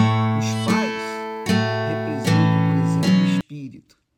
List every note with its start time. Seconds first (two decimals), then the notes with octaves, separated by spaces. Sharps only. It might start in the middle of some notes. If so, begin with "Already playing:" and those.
Already playing: A2 A3 E4 C#5
0.68 A3 E4 A4
1.46 A2 A3 F#4
2.25 A2 E3 C#4
3.03 B2 F#3 C#4